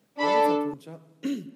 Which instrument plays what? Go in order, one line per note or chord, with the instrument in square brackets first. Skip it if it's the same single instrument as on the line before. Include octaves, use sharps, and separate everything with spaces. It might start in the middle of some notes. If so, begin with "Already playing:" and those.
[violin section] D4 A4 B5